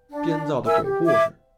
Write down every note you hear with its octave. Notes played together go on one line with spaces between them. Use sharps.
D4
A#4 E5 G#5 E6
G4
E5 D6 G#6